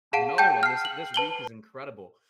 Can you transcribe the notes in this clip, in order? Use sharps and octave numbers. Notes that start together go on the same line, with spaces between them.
G#4 F5 F#5 A5 D7
F#5 G5 A5 G6
F6 C7
F#7
B4 A5 F#7 G7